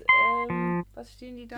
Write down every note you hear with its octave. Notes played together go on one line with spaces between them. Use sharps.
C6
F3